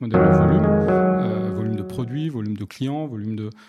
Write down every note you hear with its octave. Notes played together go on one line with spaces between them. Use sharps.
F2 D#3 F#3
G#3
F#3